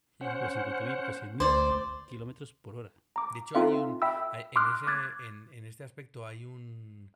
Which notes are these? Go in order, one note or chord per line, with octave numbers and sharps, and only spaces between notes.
C#4 C5 F#5
D2 C5 D5
A#5 D6
C4 D#4 F4 A4 E5 F5
E5 G5 B5 E6
C6 D6 D#6 F6 F#6
D6 F#6 G#6 A6